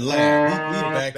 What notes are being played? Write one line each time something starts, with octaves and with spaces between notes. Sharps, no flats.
D3
D#3